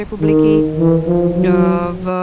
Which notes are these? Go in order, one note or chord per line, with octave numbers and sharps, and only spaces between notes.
D#3
E3
F3
F#3